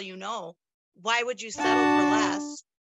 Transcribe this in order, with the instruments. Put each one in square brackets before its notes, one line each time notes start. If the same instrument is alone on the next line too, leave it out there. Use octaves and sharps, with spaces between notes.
[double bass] D4 [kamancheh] F#4 A5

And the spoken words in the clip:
you no. Why would you settle for less?